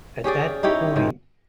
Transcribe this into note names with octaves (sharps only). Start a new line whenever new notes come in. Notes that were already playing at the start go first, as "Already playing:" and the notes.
C#4 G4 G#4 D5
D#4 E4 G4 C#5
G#2 D#3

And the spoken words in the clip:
at that point,